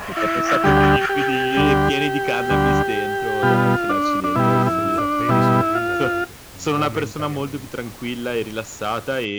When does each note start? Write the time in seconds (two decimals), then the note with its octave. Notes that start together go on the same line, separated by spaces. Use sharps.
0.17 E4
0.64 D2 D3 G3 G4
1.09 G4
1.56 D2 D3 G3
2.50 D2 D3 G3
3.43 B2 G3 F4
3.89 D4
4.24 D4
4.35 B2 G3 E4
4.66 E4
4.98 D4
5.28 B2 G3 E4
5.75 F4